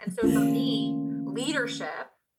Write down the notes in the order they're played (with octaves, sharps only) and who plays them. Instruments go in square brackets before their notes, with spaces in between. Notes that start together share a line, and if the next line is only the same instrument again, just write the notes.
[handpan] D#3 A3 A#3 C#4 F4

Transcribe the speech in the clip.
And so for me, leadership